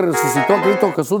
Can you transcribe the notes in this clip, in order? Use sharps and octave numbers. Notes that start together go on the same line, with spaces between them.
F#4 G#4 A#4
D#5 E5 F#5 G#5 A#5
B3 G#4 B4 A5
B3 C4 C5 C6
C#5